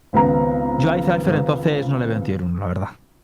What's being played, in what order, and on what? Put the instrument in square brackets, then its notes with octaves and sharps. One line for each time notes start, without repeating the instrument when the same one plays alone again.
[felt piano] G#1 C#2 B3 A#5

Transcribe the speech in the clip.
Yo a Cypher No. entonces no le veo en tier 1, la verdad.